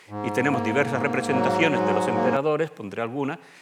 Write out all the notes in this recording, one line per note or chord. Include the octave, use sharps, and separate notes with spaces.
G#2
A#3
G#2
F#3
G#2
A#3